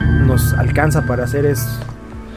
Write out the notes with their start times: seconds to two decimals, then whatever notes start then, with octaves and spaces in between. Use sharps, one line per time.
0.01 G#1 D#2 A#2 D3 G6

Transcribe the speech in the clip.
nos alcanza para hacer es